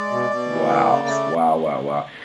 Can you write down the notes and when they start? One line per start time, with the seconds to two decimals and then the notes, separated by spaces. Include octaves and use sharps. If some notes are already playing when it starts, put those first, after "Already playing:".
Already playing: G#3 D5
0.11 B2
0.30 B2
0.50 E3
0.68 A#3
0.88 C#3
1.07 A3